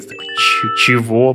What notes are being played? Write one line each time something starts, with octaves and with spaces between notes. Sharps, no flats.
E7
F#7
A6
E6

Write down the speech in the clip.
Ты такой, чего?